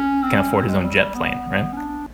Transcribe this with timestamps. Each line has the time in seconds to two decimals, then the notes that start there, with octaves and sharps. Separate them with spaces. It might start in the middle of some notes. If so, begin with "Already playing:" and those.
Already playing: C#4
0.23 C4
0.38 C#4
0.53 C4
0.68 G#3
0.80 F#3
0.84 G3
1.15 B3
1.73 C#4
1.76 D4